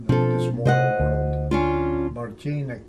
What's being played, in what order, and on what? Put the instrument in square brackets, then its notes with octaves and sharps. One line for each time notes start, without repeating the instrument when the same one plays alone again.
[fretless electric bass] B2 C4 D4 [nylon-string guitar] F3 A4
[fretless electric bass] C3 [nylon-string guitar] C5 D#5 F#5
[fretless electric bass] D2
[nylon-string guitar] C#4 D4 F4